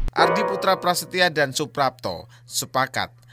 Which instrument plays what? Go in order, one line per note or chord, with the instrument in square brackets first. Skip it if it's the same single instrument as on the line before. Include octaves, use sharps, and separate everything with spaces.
[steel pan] F4 G4 A#4 B4 C#5 D#5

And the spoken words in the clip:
Ardi Putra Prasetya dan Suprapto sepakat